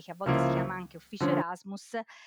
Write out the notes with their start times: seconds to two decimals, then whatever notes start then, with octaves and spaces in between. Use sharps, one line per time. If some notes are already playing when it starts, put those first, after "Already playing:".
0.26 C#2 C#3 F3 A#3 E4
1.20 D3 F3 C#4